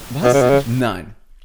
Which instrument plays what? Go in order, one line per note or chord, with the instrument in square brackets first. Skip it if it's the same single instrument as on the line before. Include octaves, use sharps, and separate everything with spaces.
[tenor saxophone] B2
C#3
B2
C#3